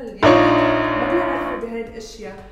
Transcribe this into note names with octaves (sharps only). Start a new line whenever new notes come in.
A#1 D4 D#4 F4 C#5 C#6